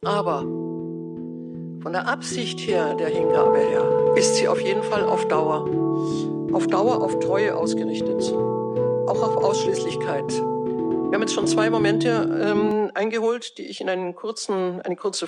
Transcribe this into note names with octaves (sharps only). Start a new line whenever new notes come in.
E3 A4
F#4
B3 E4
E3
B3
E3
B3
E3 F#4
B3 A4
D3 A4
B4
A4
B4
A4
A3 B4
A4
B4
A4
B4
D3 A4
B4
A4
B4
A4
A3
A3 A4
F#3 A4
D3 F#4
F#4
D3 E4
A3 D4
F#3 E4
B2 A4
B4
B2 A4
A3 E4
F#3 B4
A4
F#4
A4
B2 A4
B2 B4
D3 A4
A4
B3
F#4
D3 A4
B3 A4
B3 F#4
E4
F#4
F#3 D4
D3 E4
D3 E4
D3 E4
A3 F#4